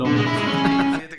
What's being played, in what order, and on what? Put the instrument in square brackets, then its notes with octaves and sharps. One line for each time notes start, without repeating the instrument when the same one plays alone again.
[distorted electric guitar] D3
G#3
E4
G#3
C#4